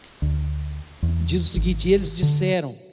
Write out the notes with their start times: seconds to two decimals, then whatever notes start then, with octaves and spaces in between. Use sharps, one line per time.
0.22 D2
1.02 E2
1.56 G#1
2.22 D3